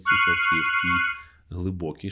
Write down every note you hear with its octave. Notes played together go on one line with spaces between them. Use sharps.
C#6 F6 F#6 C7 C#7 D#7